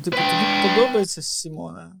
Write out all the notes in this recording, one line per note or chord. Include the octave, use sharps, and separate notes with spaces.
B4 G5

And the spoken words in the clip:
Типу, тобі подобається Сімона?